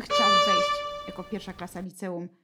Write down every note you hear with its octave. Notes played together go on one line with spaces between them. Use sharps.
D5